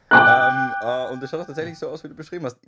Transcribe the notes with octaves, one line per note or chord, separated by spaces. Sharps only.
G5 D6 F#6